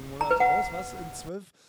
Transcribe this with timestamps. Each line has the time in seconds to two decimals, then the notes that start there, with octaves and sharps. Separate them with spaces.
0.21 A#5
0.31 B4
0.40 F#5